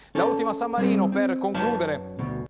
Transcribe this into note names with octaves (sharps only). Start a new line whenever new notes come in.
C#4 A4 A5
G3 C4 G#4
C4
F#2 F#3 B4 F5 A5
D2 B2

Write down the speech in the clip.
Da ultima San Marino, per concludere,